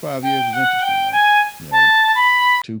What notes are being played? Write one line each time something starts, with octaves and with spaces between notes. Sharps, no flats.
G5
F#5
G5
G#5
A5
B5